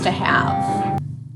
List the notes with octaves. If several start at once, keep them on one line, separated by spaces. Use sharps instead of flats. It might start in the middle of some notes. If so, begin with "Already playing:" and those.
Already playing: G1 F2 C3
G1 F2 C3 F5
G5
A#1 G#2 G3 G5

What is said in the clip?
to have.